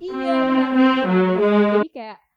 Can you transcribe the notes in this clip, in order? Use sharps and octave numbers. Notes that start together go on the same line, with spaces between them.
C4
C4
F#3
G#3